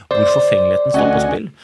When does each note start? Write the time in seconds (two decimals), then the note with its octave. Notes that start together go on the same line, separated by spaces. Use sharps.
0.11 C5 D5
0.94 D2 C#4 D#5 F#5 G#5